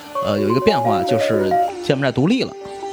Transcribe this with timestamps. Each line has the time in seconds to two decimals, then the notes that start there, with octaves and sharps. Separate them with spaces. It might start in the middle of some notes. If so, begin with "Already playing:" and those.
0.15 C#5 C#6
0.38 F#4
0.50 C6
0.62 C#5
0.68 G#5
0.85 F#4 F5
1.09 C#5
1.21 D#5
1.33 F#4
1.51 F5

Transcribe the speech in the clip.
呃，有一个变化，就是柬埔寨独立了，